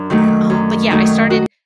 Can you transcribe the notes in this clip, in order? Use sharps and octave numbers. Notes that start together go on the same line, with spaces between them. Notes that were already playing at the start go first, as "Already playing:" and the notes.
Already playing: F#2 D4
D#3 F#3 A3
F#2
D#3 F#3 A3
F#4